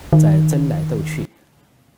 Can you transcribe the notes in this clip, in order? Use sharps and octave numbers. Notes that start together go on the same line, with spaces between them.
D#3